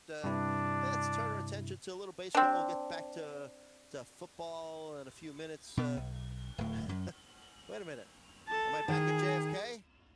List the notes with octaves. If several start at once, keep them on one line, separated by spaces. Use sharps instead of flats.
G2 C3 D4 E4
C4 D4
B2 B3
B1
D1 A2
F#2
A4 A5
D#3 G#4